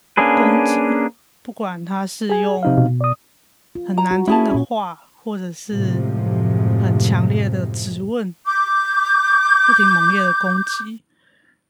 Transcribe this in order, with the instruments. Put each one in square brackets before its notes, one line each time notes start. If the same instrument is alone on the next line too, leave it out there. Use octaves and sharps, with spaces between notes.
[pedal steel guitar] A#3 C#4 D4 G#4 B4
[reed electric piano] G#4 G#5
C3 D#4 F5
[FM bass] B2
[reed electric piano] D5 D#6
[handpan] F4
[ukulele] A#5
[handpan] F#4
[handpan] C#4 [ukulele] E4 G#4 A5
[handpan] A#2 C#4
[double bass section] F#2 A2 C3 F3 G#3
[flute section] D6 G6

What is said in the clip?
攻击。不管他是用很难听的话，或者是很强烈的质问，不停猛烈的攻击，